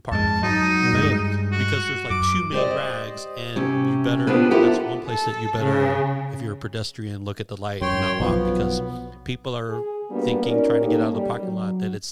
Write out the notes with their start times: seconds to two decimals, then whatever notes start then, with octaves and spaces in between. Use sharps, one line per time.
0.12 F2 G#2 G#3 A5
0.43 F#3 D#4
0.93 G2 G#3
1.51 F#4
2.10 F#2 D6
2.52 G4 C5 D5 D#5
3.56 C3 C#4 G4
4.27 B3 D4 F4 G4 B4 C5
4.51 E4 F4 G4 A4 A#4 F#5
5.06 A4
5.57 C#3
7.81 F#2 C#5 G5 C6
8.20 B1 F3 F#3 B3
9.69 G#4
10.10 G3 A#3 B3 D4 F#4
10.42 C#4 D#4 A#4 D5
10.79 A#3 C#4 D#4 G4 A4
11.12 G3
11.42 F#3